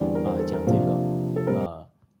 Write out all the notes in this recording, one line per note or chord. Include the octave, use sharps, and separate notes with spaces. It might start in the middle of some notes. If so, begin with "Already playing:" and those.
Already playing: E2 D3 G3 C4 D5
A#4
C5
A4
A#4
C3 F3 A#3 D4 C5
A4
G3 C4 A#4